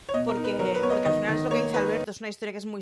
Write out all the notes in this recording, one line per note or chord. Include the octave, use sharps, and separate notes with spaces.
C#5
B2 D#5
A#4
D#4
B4
F#3 A#4
B4
B3 C#5
D#5
D#3 D#5
D#3
A#3 C#5
D#4 B4